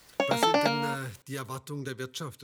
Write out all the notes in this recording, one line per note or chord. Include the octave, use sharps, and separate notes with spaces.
C#5
A#3
A4
D4
A#3